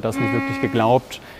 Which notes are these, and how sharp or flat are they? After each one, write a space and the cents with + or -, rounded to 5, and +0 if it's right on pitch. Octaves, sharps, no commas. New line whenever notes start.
C#4 -25